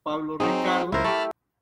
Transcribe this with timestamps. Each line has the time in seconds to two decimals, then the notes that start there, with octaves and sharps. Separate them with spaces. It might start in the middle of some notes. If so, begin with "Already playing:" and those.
0.40 F#3 C4 D#4 G#4
0.92 C#2 E4 A#4 C5
1.04 A3 G4 A5 B5 F6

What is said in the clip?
Pablo Ricardo,